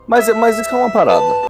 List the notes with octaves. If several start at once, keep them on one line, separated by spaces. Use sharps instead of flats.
E5
B4 A5